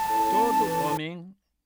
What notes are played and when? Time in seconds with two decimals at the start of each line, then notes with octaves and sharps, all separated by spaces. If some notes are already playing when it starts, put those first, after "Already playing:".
Already playing: A5
0.09 A2
0.25 C4
0.42 D#4
0.57 E3
0.74 A2